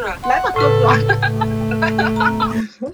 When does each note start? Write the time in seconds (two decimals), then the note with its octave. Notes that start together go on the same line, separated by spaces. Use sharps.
0.24 F#5 C6
0.56 A2 C#3 A4 B4
1.26 A3
2.16 A#5